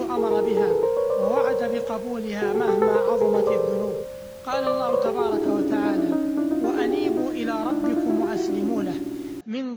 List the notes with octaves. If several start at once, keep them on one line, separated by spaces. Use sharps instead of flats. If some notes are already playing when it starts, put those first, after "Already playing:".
Already playing: E4 F#4
G#4 A#4
G#4 A#4
G4 A4
G#4 A#4
A4 B4
A#4 C5
B4 C#5
C5 D5
B4 C#5
A#4 C5
F#4 G#4
G4 A4
G4 A4
A4 B4
A#4 C5
A4 B4
G#4 A#4
G4 A4
C5 D5
C5 D5
C5 D5
C5
B4 C#5
G4 A4
F#4 G#4
D4 E4
C#4 D#4
D4
C#4 D#4
D#4 F4
D4 E4
C#4 D#4
D4
D4 E4
D#4 F4
F4 G4
F#4 G#4
F4 G4
E4 F#4
D#4 F4
D4
D#4
D4 E4
D4 E4
D#4 F4
E4 F#4
F4 G4
E4 F#4
D4
C#4
D4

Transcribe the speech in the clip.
أمر بها ووعد بقبولها مهما عظمت الذنوب. قال الله تبارك وتعالى وأنيبوا إلى ربكم وأسلموا له من